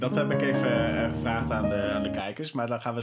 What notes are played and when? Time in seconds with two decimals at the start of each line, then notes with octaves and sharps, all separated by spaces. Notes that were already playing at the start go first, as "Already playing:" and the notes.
Already playing: C#3 E3
0.11 G#3
0.33 C#3 C#5
0.54 D#4 C#5
0.76 D#2
0.98 D#4
1.20 D#4
1.41 D#2
1.63 G#2 D#5
1.84 C#4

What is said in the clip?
Dat heb ik even eh, gevraagd aan de, aan de kijkers, maar daar gaan we